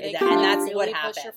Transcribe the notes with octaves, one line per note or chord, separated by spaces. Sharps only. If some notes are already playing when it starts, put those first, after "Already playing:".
D4 F4 G4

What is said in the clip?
They And can and like that's really what push your happens.